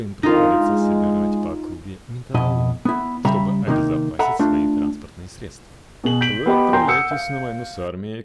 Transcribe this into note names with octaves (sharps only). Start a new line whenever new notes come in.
F2 D#3 D#4 F4
G#3
F2 B2 E4 D#5
B3 E4
C#3 G3 E5 A#5 B5
C3 D#3 A#3 D#4
A4 E5 F#5 A#5 B5
A3 D4 F4
B2 G#4 F#7
G6 B6 D7 F#7
B3 G4 D#5 B5
G5 G#5 A#5 C6 G6
F#5 D#6 E6 C#7
F5